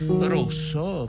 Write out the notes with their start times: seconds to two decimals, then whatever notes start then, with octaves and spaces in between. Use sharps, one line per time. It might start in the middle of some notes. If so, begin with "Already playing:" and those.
Already playing: D#3
0.09 F#3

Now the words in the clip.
Rosso.